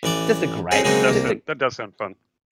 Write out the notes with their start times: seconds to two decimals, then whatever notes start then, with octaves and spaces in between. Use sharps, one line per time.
0.03 A1 E3 D5 D6
0.71 C4 C#4 D#4 G#4
0.84 C#3 F#3 G#3 A#3 C4 D#4
1.08 C2 A#3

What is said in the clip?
Just a great. That does, just a- that does sound fun.